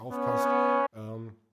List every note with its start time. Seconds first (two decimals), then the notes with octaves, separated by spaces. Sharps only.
0.10 B3 C#4
0.44 B3